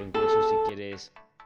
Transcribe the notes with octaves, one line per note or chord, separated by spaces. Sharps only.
A4